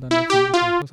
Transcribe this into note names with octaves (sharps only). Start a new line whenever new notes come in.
E4
G4
F4